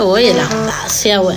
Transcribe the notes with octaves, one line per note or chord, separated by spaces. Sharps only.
B3
A3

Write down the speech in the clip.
Oye, la audacia, güey.